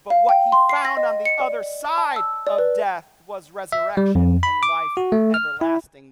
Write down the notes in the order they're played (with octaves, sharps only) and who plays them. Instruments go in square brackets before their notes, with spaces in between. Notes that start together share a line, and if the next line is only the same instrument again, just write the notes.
[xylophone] F5
G5
C6
C7
A#6
D#5
C#7
D5
A5
E6
D5
B4
[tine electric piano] E5
G3
F2
B5
D6
F#4
A3
F6
E4